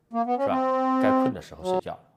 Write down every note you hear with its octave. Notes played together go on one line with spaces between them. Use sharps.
A#3
B3
C#4
C4
F#3